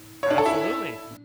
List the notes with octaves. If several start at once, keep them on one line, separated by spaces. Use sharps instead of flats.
C#5
D4
A4
E4